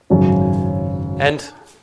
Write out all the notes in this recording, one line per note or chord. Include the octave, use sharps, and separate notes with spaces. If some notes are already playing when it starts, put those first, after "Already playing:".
G#1 F#2 C#3 F#3 C#4